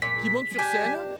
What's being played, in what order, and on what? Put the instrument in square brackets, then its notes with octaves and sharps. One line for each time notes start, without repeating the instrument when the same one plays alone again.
[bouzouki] A#2 [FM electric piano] B6
[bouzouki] D4 G4 [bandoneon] G#5